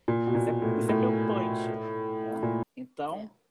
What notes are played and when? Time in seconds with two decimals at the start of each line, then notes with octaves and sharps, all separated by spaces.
0.08 A#2
0.27 B2
0.35 A#2
0.62 A2
0.89 A2
2.43 A#2